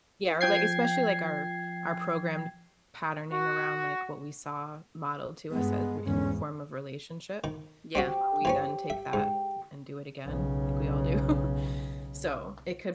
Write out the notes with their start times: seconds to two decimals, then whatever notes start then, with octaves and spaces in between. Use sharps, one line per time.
0.41 F3 G5 G#6 C7
3.31 F#4
5.51 G2 G#3 B3
6.05 E2 G#2 C#4
7.44 D#3
7.95 C4 D4 F#4 G4
8.45 E3 C4 C#4
8.90 E5 G5
9.13 G#2
10.26 B1 C#3